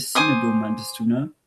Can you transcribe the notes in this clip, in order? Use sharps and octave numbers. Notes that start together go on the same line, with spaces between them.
C5 G#5 D6 D#6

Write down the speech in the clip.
Cinedom, meintest du, ne?